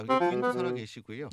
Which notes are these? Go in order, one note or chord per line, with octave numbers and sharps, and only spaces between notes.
C4
F3
B2
B3
B2